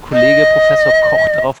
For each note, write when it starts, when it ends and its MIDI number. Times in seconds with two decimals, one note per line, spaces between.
0.13 1.42 75